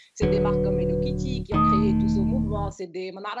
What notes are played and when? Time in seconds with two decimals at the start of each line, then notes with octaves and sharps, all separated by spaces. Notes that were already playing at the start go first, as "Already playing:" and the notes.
0.22 D#1 D3 F#3 B4
1.52 E1 D#3 A3 D#6
1.72 A3